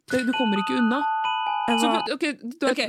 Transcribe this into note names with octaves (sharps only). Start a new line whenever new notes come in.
F#6
A5 D#7 F#7
D#6
F#6
A5
B5 D#7 F#7
G#5
G#5 D#7 F#7